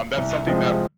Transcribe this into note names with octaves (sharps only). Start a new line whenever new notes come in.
C2
C3 F3 G#3 C4